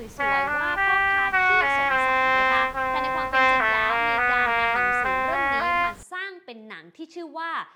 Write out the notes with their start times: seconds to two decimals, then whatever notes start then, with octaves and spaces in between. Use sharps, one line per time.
0.19 C#4
0.47 D4
0.77 G4
1.33 F#4
1.62 C#4
1.90 C4
2.75 C4
3.33 C4
3.61 A3
3.90 A#3
4.18 B3
4.47 A#3
4.75 B3
5.04 C4
5.33 C#4
5.61 F4